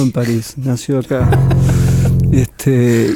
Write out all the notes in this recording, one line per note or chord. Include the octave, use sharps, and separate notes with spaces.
F1 A2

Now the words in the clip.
en París, nació acá. Este,